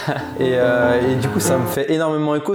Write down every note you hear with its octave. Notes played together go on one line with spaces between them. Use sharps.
F2 D4
F3
C3 C4
F2
G#2
G#2
F3